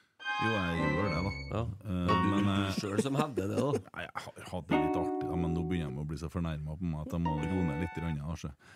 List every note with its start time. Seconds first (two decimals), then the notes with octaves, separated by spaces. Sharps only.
0.23 G#5 C6 D#6 G6
0.75 F#2 C4 D4 B4 C5 B6
1.07 C#2 C#7
2.08 F#4 A#5
4.72 D4 D#4 F#4
7.25 D4 B4 A#5
7.37 F#5 A5